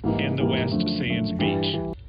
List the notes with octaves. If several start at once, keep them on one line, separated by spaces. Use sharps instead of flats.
G#2 E3 G3 A#3 D#4
G#2 E3 G3 A#3 D#4
F#2 D3 F3 A3
F#2 D3 F3 A3
G2 E3 G3
E3 G3